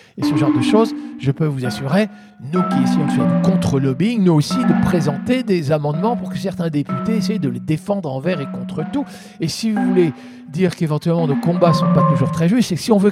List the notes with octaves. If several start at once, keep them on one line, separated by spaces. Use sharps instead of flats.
D4
D#4
D4
B3
A#3
G#3
F#3
G#3
B3
B3
D4
A#3
B3
F3
F3
F3
F#3
A#3
G#3
A#3
G#3
F#3
F#3
F#3
G#3
B3
B3
A#3
F#3
F3
D#3
F3
D#3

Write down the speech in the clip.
et ce genre de choses. Je peux vous assurer, nous qui essayons de faire du contre-lobbying, nous aussi de présenter des amendements pour que certains députés essayent de les défendre envers et contre tout. Et si vous voulez dire qu'éventuellement nos combats ne sont pas toujours très justes, c'est que si on veut